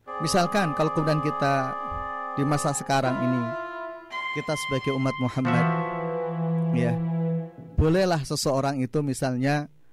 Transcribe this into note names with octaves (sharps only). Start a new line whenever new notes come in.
C4 G#4 D5
E4 F4 E5
C6
E3 F3 F#4 E5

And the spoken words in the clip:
Misalkan kalau kemudian kita di masa sekarang ini kita sebagai umat Muhammad ya, bolehlah seseorang itu misalnya